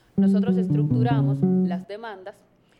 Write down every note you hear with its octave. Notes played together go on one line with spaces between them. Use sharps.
G3
F#3
D3
B2
C#3
F#3